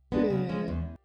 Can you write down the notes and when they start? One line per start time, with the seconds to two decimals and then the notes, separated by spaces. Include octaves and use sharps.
0.12 G#3 B3 D4
0.30 C#3
0.49 G#3 C#4
0.68 E2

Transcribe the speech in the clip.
é